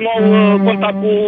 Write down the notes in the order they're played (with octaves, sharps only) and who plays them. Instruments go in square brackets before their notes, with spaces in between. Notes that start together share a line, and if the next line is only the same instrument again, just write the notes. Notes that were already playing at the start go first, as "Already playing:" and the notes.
[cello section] G3